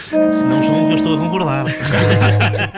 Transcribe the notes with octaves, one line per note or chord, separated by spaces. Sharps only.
G3 A3 D#4 C5 D#5
G#2 B4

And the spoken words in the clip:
senão eu estou a concordar.